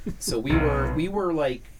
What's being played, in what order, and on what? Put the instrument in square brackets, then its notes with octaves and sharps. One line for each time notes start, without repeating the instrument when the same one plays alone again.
[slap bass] B1 C3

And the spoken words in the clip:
so we were we were like